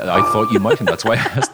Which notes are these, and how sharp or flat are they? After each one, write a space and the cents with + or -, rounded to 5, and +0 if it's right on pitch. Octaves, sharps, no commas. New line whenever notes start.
D6 +5